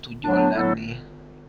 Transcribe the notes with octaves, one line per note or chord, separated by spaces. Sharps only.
F#3 B3 D4
F#3 B3 E4 A4